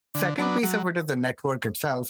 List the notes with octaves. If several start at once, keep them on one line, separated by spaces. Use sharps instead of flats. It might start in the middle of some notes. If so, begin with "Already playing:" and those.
D3
F#3 B3 D4
F#3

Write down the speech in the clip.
Second piece of it is the network itself.